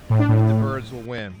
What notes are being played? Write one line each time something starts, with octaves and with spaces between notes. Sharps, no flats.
A2
D4
A2